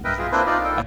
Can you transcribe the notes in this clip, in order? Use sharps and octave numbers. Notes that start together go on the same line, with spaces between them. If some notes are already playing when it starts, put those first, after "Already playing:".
A#4 B4 D#5 E5 G5
F4 G#4
A#3 C4 D4 E4 B4 C5
D#4 F4 D5
A4 G5